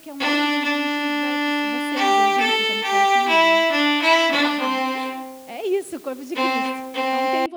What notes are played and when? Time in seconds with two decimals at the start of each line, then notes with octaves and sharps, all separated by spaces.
0.20 D4
0.64 D4
1.96 G4
2.40 A4
2.83 G4
3.28 E4
3.71 D4
4.02 E4
4.31 D4
4.60 C4
6.36 C4
6.94 C4